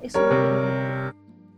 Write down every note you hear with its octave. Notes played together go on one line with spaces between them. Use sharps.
G3 A#4 C#5
C3